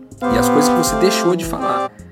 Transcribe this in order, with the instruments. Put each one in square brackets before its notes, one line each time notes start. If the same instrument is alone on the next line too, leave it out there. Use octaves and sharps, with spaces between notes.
[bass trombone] B3 [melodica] C4 G4 C5 F5
[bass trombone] A3
E3
[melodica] C4 G4 D5